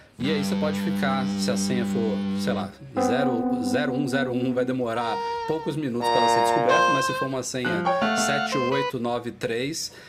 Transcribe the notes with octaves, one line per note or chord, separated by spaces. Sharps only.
E2 G2
B3 C4
A#4
A#2 A#5
C5
F3 F#6
C#5 G5 C#6
A3 F5 F#5
A3
C5
B4